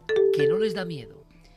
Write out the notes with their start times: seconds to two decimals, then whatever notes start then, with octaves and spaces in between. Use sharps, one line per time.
0.09 A4
0.16 G4
0.39 A4